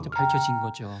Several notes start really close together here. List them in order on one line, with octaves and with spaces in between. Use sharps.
F6 A#5 G5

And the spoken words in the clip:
이제 밝혀진 거죠.